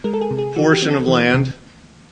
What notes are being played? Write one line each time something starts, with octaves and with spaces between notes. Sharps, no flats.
G#3 A#4
A4
G#4
C3
G#4
E3 F#4
G4
C4
A4
E3
C3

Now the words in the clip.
portion of land